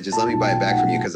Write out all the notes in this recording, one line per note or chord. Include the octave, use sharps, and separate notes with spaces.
A#2 A5
B1
A#2 G5
A3
B1 F#5
A#2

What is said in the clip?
Just let me buy it back from you because